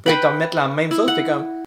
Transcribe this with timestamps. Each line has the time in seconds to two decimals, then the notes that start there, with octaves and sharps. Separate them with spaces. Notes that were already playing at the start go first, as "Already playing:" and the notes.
0.06 B4 G5 B5
0.91 E4
1.08 F#5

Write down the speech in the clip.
Puis là, ils te remettent la même sauce, puis t'es comme,